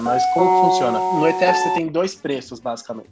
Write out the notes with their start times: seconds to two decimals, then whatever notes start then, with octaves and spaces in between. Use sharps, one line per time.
0.06 F#5
0.38 F#3
1.48 A5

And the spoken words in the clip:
Mas como que funciona? No ETF você tem dois preços, basicamente.